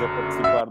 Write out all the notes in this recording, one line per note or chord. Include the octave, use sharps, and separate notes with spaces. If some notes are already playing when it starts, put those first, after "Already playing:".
Already playing: F#1 F#2 D3
E5 E6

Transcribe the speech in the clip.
a participar